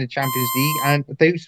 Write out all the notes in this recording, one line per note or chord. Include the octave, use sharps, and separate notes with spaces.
C6